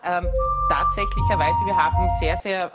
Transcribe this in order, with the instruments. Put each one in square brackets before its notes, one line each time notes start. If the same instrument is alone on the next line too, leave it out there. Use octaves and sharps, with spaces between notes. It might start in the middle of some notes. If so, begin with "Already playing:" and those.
[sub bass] F#1 [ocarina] C5
[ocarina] D6
[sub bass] F2 [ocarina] A#5
[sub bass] A1 [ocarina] F5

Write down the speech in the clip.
ähm, tatsächlicherweise, wir haben sehr, sehr